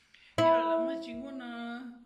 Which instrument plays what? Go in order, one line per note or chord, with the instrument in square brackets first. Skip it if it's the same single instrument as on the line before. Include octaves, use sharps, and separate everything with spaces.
[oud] E4